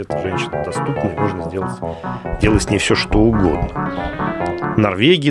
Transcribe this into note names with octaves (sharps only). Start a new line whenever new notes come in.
D2 E4
F#4
C#3 E3 A3 F4
D2 G4
B4
C#3 E3 A3 A#4
A#4
D2 A4
C#3 E3 A3 G#4
E2
B2 F#3
E2
B2 F#3
E2 F#4
G#4
B2 F#3 G4
E2 G#4
B2 F#3
F2
D3 F#3 A3
A4
F2 G#4
D3 F#3 A3
C#4
F2 D4
D#4
D3 F#3 A3
E4
F2 F4
D3 F#3 A3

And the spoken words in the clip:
эта женщина доступна, и можно сделать, делать с ней все, что угодно. Норвегии